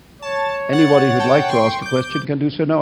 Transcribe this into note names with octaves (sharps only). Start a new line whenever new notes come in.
C#5 A5
F#5 F#6 A6
F#5 G5 A5
G5 C6 C#6
D6 G6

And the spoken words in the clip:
anybody who'd like to ask a question can do so now.